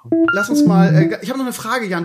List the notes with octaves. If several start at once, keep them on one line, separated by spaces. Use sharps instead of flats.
E4
F6
D4
F3
D#3
E4